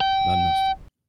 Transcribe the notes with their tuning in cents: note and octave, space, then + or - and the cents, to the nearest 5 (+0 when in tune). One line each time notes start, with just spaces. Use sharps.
G5 -25